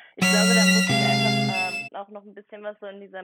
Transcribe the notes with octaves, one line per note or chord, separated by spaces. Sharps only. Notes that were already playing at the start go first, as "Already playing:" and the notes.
F#3 C#5 F6 B6
C3 G#3 F5
E7